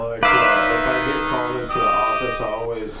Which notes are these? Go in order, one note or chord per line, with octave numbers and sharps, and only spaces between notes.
D#3 B4 E5 F5 D6
G4 D#5 D#6